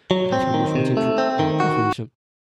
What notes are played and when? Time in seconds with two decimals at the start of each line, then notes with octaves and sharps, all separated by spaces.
0.11 F#3
0.32 C4
0.54 D#3
0.76 C3
0.97 A3
1.18 C4
1.39 D#3
1.60 F#4